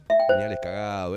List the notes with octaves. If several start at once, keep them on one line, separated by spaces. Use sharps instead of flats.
E5
G5
C5